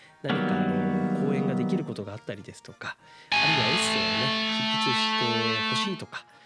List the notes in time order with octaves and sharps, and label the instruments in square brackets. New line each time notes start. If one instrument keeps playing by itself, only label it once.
[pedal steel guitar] D#3 F#3 G3 A#3 B3
[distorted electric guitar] A3 G#5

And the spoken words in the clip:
何かあの講演ができることがあったりですとかあるいはエッセイをね執筆してほしいとか